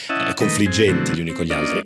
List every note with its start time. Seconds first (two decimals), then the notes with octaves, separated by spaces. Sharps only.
0.09 C#4 E4 D#5 E5 F#5 A5
0.41 D#3 A3 A#4 B4 D#5
0.66 G#2 C4 G#5
0.88 B2 D3 E3 F#3 A3 C4
1.29 C4
1.50 A#3 C#4 D4 F4 D5 D#5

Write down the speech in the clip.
eh, confliggenti gli uni con gli altri.